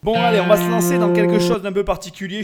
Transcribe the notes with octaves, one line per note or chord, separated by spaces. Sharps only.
F3